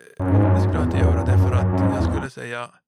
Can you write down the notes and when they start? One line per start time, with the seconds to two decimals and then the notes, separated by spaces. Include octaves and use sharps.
0.20 F#2
0.31 G#2
0.44 F#2
0.73 E2
0.94 F#2
1.00 E2
1.27 F#2
1.54 F#2
1.73 F#2
1.81 G#2
1.99 E2